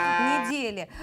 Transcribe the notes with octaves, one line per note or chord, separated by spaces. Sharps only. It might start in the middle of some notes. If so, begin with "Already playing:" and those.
Already playing: F3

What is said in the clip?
недели.